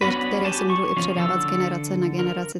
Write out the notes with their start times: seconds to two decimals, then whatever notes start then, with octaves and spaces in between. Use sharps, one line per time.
0.01 B3 C#4 D4 F#4 B4
0.45 F#4 G4 G#5 A5
0.70 C#6
0.97 F3 C#4
1.17 D3 A4 E6
2.19 A#4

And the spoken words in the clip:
které se můžou i předávat z generace na generaci.